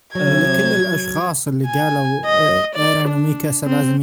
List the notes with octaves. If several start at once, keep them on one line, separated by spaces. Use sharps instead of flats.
F#3 G#6
G#5
D#5
D5
D4
C4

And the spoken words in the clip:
آه، ولكل الأشخاص اللي قالوا آه، ايرين وميكاسا لازم